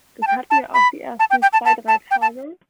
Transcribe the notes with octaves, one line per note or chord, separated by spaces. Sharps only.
A5
G5
A5
B5
A5
G5
G5
A5
A5
A5
G5
A5